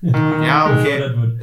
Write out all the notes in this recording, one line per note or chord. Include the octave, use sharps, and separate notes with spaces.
D#3
D#3
D#3
G#3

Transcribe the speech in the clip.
Ja, okay. befördert wird.